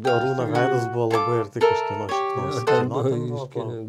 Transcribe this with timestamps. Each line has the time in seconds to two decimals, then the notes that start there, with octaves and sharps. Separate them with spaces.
0.05 F5 G5
0.55 F#4
1.11 F4 A4 G#5 D6
1.61 A4 A#4 E5
2.09 G4 C#5
2.67 A4 C5 D#5 F#5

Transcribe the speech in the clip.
Arūno veidas buvo labai arti kažkieno šiknos. Ja, ten buvo ten buvo, iš palauk?